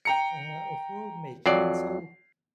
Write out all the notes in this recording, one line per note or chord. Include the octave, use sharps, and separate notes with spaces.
G5 A#5 C#7
F2 F#3 D5 C7